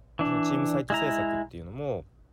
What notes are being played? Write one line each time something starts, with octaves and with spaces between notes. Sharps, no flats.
E3 D4
G#3 E4 A#5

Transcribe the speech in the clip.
うそのチームサイト制作っていうのも、